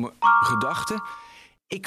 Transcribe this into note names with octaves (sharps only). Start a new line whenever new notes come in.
A#5 C#6 D6 F6